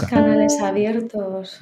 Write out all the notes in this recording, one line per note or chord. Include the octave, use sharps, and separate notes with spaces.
D4